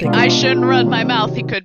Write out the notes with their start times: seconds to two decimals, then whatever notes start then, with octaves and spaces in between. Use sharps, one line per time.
0.03 B2 G#3 B3 D4 F4
0.83 C3 D#3 F#3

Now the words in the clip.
right. I him. shouldn't run my mouth. He could